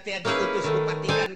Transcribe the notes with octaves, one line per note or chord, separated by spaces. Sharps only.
A#3 C#4 D#4 E4 G#4 B4
D#3 A3
D#4 A4 C5 D5 G5 G#5